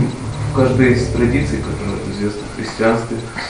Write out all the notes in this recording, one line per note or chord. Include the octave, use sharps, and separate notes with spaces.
G#1 C#2 A2 D3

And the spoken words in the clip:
В каждой из традиций, которая известна в христианстве,